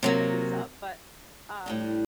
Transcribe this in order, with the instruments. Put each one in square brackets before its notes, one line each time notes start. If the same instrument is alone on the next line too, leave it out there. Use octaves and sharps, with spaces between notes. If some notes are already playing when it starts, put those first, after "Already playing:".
[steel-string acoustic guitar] C3 F#3 A#3
A2 G3 D4